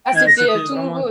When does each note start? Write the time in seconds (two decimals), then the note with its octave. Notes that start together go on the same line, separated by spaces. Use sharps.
0.05 G5
0.16 G#6
0.27 A#6
0.37 F#6
0.48 D#6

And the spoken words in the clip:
Ah, c'était tout nouveau.